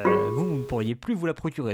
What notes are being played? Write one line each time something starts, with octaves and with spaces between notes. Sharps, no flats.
F4 G4 G#4